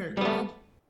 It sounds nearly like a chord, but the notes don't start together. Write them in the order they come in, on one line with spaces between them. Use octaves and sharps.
G3 B3 A3